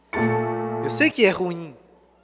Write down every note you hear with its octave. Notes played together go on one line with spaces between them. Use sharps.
A#2 A3 A4 A5 A6 C#7